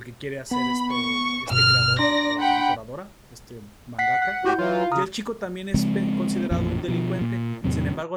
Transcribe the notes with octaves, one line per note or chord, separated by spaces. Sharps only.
B3 B5
C#6
G1 G2 B2 F6
D4 D5 A#5 C6 A#6
F#5 G5 B5
F#5 F#6 B6 C7
F#5
A2 E4 F#4 G4 G6
E3 F#3 F4
C#3 A#5 D#6 F6
C#3 F3 G#3 C4
A1 F2 A#2 F3
B2 F3
A#2
E2 A2 C3 F#3